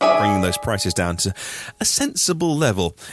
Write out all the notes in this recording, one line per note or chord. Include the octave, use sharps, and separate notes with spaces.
G#4 D5 E5 G#5